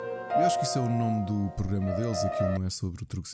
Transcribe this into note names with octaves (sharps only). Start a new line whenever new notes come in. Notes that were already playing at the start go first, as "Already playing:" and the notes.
Already playing: A#2 F#3 A#4 C5
D#5 F5
D#5
D5 E5
D#5 F5
D#5
D5 E5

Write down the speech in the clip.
Eu acho que isso é o nome do programa deles, aquilo não é sobre truques